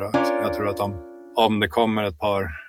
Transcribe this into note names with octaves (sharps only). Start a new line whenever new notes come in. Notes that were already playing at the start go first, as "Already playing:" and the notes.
C#4 D4 F4 A#4 C#5 D5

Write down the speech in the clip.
Att jag tror att om, om det kommer ett par